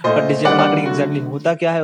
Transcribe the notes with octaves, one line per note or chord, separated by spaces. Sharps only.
A#2 A3 C5 D#5
D3 G3 A#3 D5 F#5
D5 F#5
D3 F#3 A3 F#4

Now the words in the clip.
पर डिजिटल मार्केटिंग एक्जैक्टली होता क्या है?